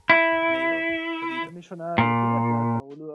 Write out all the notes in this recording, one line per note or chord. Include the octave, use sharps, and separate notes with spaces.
E4
A#2